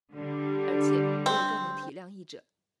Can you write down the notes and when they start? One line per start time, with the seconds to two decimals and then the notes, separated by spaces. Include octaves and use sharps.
0.14 D3 G3
1.26 C4